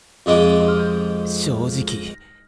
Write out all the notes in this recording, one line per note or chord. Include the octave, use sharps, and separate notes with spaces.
F2 G#3 D#5 B5 D6